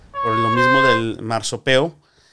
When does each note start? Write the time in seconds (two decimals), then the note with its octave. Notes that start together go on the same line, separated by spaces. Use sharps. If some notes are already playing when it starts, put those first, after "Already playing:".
0.15 C#5
0.55 C5